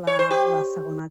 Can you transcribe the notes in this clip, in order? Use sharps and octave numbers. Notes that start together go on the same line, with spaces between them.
C#5
C5
G4